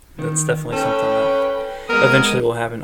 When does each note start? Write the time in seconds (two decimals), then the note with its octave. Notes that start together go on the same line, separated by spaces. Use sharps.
0.19 D#3
0.72 C#4 A4 B4 G5
1.89 G#3 B3 A#4 D#6